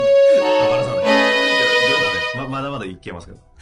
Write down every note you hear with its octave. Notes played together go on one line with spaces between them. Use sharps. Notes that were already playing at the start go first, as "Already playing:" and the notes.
Already playing: C#5
D#4 F#4 A4
A3 C#4 G#4 B4 D#5